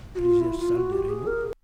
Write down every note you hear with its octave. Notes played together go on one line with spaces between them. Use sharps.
F#4
F4
E4
F4
F#4
G4
G#4
A#4